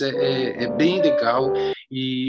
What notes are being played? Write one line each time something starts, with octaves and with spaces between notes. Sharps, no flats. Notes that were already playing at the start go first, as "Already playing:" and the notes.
C#3 F#3 G4 B4
D2 G2 G#3 A#3 B3 D5
D4 C#5 D5
D2 G4 B4